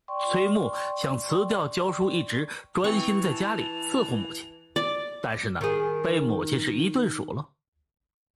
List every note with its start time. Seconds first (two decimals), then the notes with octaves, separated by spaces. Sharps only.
0.08 D5 G5 C6 C#6
2.84 E3 C4 C#6 F7
3.30 A5
4.76 D5
5.61 D#3 G#4